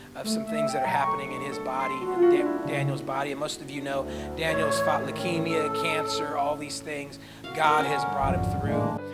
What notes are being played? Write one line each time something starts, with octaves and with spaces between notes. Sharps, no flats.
A3
E5
G5
A#5
C#6
C6
F#4
F4
D4
C#3
D2
C#5
D#3
A4
F#4 F5
D3 A#4
C#4
G#1 F2 F#3
A2 E3 G#3 A#3 D4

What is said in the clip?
of some things that are happening in his body and da- Daniel's body. And most of you know Daniel's fought leukemia, cancer, all these things. God has brought him through.